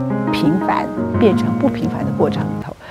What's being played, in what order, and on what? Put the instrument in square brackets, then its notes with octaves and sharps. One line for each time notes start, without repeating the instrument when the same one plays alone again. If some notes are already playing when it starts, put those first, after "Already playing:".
Already playing: [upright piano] C3 C#4
G#3
D#4
G#3
D#4
D#4
[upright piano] F#2 [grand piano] A#2
[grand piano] G#2 [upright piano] F3
[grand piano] A#2 [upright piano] F4
[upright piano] F4
A#3
G#2
[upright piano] G#2 [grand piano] C#3
[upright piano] G#2
[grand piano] D#3 [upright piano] G#3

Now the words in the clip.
平凡变成不平凡的过程里头，